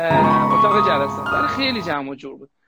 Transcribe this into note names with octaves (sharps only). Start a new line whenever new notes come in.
C#3 F3 G#3 B3 A#5
C#6
B5
C#6
D#6
F6
D#6